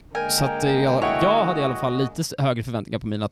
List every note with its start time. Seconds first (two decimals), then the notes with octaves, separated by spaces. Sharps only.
0.15 D3 G#3 A#3 A#4 G5 G#5
1.02 E4 F#4 C#5 D#5 F#5 G5